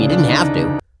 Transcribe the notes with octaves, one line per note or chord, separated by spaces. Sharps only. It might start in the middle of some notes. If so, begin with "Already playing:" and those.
Already playing: D2 C#3 E3 D4
D4
D#4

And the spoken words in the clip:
You didn't have to.